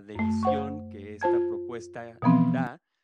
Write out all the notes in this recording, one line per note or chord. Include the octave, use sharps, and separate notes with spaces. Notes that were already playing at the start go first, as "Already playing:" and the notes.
F#2 A3
C5 F#5 C#6
F4 C5 A5 G#6
B2 E3 F3 B3 C4